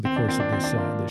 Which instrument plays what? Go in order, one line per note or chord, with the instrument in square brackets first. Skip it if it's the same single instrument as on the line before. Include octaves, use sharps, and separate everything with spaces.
[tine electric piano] D#3 [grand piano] C4
[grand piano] D4
[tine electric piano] A#3 F4 A#4 [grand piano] C4
[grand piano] D4
[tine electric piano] D#3 [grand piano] C4
[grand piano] D4
[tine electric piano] A#3 F4 A#4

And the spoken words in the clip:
the course of this uh, this